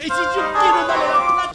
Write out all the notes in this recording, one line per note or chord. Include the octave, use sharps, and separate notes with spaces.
C5 F5
G3 D#4
D4 G#4 A4
B4 C#5
F#3 C4 G4
F4 D6